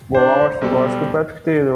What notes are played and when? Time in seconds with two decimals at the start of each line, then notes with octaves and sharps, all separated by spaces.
0.15 D4 C5
0.61 B1 B2 G3 A4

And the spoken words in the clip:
Gosto, gosto do Patrick Taylor.